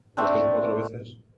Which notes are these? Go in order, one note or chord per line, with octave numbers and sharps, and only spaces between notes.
A3 C4 D4